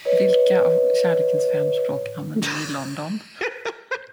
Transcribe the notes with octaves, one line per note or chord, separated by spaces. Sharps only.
B4 C#5 D#5